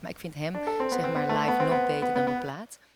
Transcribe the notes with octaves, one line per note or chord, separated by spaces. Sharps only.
D4
A4
C4
B3
C4
B3
A3
B3
C4
B3
B3
B3
B3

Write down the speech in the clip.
Maar ik vind hem, zeg maar, live nog beter dan op plaat.